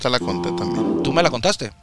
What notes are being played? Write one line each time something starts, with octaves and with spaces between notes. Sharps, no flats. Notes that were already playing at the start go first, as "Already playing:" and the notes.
F2
A2
G2
E2
F2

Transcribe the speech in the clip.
te la conté también. Tú me la contaste.